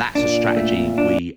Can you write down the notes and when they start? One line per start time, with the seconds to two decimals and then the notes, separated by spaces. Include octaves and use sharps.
0.15 A#2 D4
0.56 A3
0.98 D4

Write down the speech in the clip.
that's a strategy we